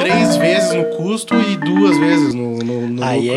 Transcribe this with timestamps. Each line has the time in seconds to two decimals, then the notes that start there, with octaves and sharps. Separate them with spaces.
0.09 F3 A#3 D4 F5
0.20 E5
0.30 D5
0.40 E5
0.55 E5
0.70 A#4
1.31 G3 C4 E4
1.62 D4
1.76 D4
1.92 E4
2.02 D4
2.12 E4